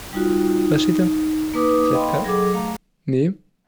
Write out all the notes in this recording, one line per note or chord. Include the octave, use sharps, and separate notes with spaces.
G3 D#4 F4 F#4
D#4
A#3 D#4 B4 D6 D#6
D#5 F5 G5 B5 C6
F#3 G#4 A4 D6
A3 F5 A#5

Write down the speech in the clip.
was steht da? Setcard? Nee,